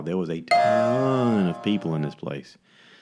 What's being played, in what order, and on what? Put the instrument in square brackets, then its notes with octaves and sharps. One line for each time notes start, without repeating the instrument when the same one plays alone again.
[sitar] A#2 F#3 D#5 [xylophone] F5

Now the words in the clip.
there was a ton of people in this place.